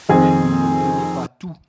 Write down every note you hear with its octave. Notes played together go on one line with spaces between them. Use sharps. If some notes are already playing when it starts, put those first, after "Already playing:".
F2 D#3 C4 G#4